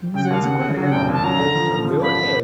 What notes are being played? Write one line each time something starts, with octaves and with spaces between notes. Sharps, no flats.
C#3 G5
F#5
D#2 F5
C#3 F#5
C#3
F#3
F#5
F1 G5
D#2 A5
F#3 A#5
D3
F3
F3
F3
G#1 B5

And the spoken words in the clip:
é 240, né, cara? O meu é